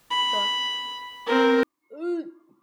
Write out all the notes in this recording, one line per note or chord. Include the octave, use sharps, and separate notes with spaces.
B5
C4 A#4